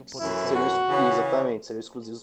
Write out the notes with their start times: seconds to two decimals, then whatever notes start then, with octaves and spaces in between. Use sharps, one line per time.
0.20 F#2 E3 A3 E4
0.54 F#4
0.88 C#3 E3 C#4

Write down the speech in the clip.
o poder do PS5. Seriam, exatamente, seriam exclusivos